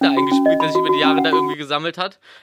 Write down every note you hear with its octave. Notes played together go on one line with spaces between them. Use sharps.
C#4
F#4
C#4
D#5
B5
F#4
F#4
C#4
F#5
F#4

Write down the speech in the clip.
da eingesprüht, der sich über die Jahre da irgendwie gesammelt hat.